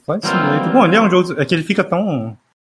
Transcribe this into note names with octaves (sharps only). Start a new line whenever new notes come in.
E3 F#3 G3 A#3 C4 F4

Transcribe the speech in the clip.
Flight Simulator. Bom, ele é um jogo. É que ele fica tão.